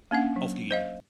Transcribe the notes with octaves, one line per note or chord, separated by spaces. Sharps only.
A#3 C#4 D4 F#5
F#3
C5 D#5 F5